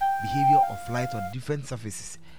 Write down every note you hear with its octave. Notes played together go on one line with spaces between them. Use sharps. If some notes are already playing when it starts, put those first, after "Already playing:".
G5
F5